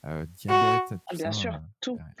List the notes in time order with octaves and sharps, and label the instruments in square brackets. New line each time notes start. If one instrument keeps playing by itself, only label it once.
[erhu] F#4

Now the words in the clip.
diabète. Tout ah, bien sûr, tout,